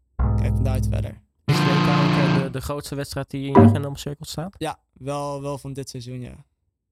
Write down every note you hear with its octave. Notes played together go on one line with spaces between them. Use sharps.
B1 G#2
D3 F3
G#2 F#3 A#3 D#4 G4 B5